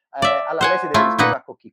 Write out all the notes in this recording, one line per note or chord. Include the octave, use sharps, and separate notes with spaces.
D5 E5
C5 F#5 G#5
A3 E4 F4
A#2 A#3 D#4 B4 F#5